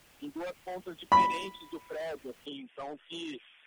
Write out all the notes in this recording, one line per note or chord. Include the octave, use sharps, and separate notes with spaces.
B5